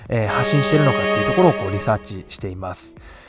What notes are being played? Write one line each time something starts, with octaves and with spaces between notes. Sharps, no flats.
G3 D#4 G#4 C#5 D#5